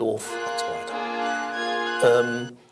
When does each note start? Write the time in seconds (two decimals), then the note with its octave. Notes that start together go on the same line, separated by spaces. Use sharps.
0.24 A#3 F4 G#4 F#6
0.90 A#3 D4 F4 G#4
1.22 F#6
1.54 A#3 F4 G#4 G#6
1.87 F#6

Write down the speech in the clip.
doof und so weiter. Ähm,